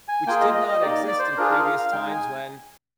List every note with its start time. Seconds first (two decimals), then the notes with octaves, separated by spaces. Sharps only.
0.08 G#5
0.27 A#3 F4 G#4 G5
0.41 D#5
0.54 D#5
0.68 D#5
0.82 A#3 D#4 G4 D5
1.08 D5
1.19 C5
1.37 D4 F4 G#4 A#4
1.51 A#4
1.65 F5
1.79 F5
1.92 G#3 D#4 G#4 G5
2.11 G#5